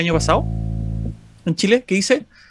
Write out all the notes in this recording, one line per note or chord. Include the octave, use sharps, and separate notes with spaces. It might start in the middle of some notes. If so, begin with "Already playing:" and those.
A1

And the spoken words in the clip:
año pasado en Chile que hice